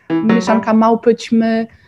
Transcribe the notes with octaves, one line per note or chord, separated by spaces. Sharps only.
E3
F#3
G3